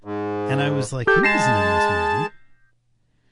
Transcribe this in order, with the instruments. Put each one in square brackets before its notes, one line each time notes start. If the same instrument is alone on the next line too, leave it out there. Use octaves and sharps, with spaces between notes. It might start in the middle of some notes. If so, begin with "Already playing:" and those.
[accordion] G#2
[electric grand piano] G4 G6 [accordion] A4
[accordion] G#3 A5 [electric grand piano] A#6 C7 E7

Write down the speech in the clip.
and I was like, he wasn't in this movie.